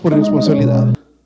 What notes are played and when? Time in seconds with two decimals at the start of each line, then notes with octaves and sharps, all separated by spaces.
0.12 G#3 D#4 D#5
0.35 G#3
0.46 C#4 C#5
0.58 B2
0.75 D#5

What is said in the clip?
Por irresponsabilidad.